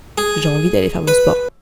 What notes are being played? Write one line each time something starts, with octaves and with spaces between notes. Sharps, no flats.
G#4
B4